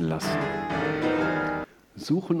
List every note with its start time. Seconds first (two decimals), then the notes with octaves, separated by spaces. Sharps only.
0.22 E2 G2 D3 E4
0.41 G#4
0.70 A1 D#3 D4 A4 D5
1.02 B3 D#4 F4 C5
1.18 E2 D#3 G3 G#5 F6